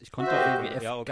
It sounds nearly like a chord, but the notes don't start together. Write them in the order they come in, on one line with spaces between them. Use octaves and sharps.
F#4 E5 C5 D#5 G4